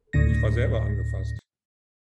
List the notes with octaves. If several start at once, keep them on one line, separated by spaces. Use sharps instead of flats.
D2 A2 D3 A#6